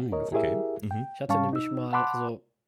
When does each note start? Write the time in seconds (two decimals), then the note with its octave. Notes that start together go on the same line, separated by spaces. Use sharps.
0.12 A#4 C#5 D#5
0.32 E4 G4 G#4 A#4 E5
0.91 G5
1.29 G#2 G3 C#4 F5 A5 C#6
1.53 D#4 E6
1.93 F#5 A5 B5 C6 D6 F#6